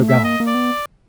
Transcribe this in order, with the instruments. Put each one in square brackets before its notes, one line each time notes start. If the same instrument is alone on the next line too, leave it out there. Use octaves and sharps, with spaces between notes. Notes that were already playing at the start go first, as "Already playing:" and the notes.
Already playing: [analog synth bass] A3
[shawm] E5
[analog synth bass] A#3 [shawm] D#5
[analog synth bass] A#3
[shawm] D5
[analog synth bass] B3